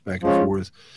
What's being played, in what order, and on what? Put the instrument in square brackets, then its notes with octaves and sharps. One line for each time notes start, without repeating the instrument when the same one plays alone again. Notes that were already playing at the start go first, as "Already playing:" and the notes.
[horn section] F3 G#3 C#4 F4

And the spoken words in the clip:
back and forth.